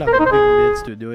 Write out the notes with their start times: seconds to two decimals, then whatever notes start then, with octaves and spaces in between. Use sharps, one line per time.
0.07 A#4
0.13 C5
0.19 D#4
0.26 C5
0.32 G#4